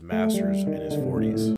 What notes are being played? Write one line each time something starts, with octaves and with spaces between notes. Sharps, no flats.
A3
G3
D#3
D3
C3
A2
A2